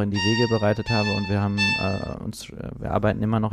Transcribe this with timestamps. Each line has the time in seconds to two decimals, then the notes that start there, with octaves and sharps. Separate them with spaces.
0.15 A#5
0.87 A5
1.58 A5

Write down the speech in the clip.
in die Wege bereitet haben und wir haben äh, uns, äh, wir arbeiten immer noch